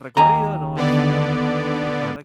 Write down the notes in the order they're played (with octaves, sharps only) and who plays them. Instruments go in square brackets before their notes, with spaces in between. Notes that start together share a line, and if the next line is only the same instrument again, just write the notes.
[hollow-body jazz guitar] D#2 G#5 A#5
[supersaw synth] D3 B3 D5